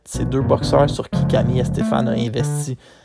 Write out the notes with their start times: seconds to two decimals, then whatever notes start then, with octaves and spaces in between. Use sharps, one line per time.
0.14 A#1 B2
0.41 F#2 A#2
0.61 E1 A1 E2 D3
1.13 F#1 C#3 F3 G#3
1.81 A3
2.40 D3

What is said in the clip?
C'est deux boxeurs sur qui Camille et Stéphane ont investi